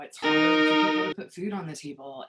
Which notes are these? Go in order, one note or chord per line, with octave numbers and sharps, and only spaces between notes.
D#4 A#4